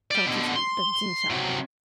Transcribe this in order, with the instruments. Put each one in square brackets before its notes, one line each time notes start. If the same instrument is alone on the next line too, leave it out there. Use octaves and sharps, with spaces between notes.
[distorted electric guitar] D5 G5
B2 D3
C6
C3 F#3